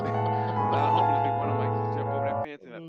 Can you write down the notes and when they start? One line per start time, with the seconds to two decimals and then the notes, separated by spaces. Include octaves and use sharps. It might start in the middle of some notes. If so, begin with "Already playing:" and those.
Already playing: A2 G#3 B3 F5
0.14 F#5 A5
0.56 A2 G#3 B3 G#5 B5
0.78 F#5 A5
0.99 F5 G#5
1.42 A2 G#3 B3 A4
1.63 B4
2.06 C#5 F5
2.27 A2 B4 D5